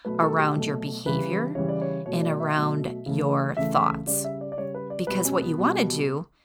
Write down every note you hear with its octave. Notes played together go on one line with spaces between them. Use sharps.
B2 F#3 A3 B4
A4
G4
B2 F#3 A3 A4
C#3 E3 G3 B4
C#3 E3 G3 C#5
D5
C#5
B2 F#3 A3 C#5
D5
E5
B2 F#3 A3
C#3 E3 A3
C#3 E3 A3 E5
C#3 G3 D5
E5
D5
D5
C#3 G3 C#5
B4
D5
B2 G3 B4
C#4
B3
B2 G3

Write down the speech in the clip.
around your behavior and around your thoughts. Because what you want to do